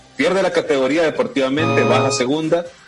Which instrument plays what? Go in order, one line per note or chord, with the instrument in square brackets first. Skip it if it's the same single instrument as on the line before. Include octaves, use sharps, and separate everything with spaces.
[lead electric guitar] A#2 [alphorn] C#3 [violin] D#6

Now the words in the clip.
pierde la categoría deportivamente, baja segunda,